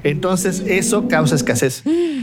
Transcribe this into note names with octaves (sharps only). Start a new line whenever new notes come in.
F#3
F3
F#3
G#3
A#3
B3
C#4
B3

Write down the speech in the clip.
Entonces eso causa escasez.